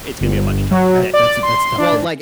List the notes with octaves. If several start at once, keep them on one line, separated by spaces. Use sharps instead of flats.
G1
F#3
D5
C6
D4